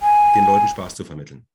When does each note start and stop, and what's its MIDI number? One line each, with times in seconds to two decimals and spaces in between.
0.01 0.67 80